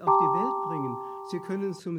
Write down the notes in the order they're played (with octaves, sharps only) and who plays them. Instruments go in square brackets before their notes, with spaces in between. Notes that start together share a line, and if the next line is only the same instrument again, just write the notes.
[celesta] G4 G5 A5 A#5 C6 D6